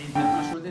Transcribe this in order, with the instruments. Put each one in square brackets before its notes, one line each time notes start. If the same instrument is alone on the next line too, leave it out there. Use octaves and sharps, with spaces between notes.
[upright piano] D3 G5